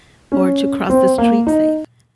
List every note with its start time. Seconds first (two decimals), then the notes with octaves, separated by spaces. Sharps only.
0.32 C#4
0.90 C4
1.18 A#3
1.47 D#4